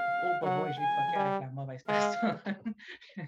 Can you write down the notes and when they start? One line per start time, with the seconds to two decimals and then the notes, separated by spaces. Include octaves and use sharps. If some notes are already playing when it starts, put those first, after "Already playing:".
Already playing: F5
0.43 F#3 F#5
0.80 G#5
1.15 G3
1.88 G#3 F5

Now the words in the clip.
Oh, boy, j'ai foqué avec la mauvaise personne.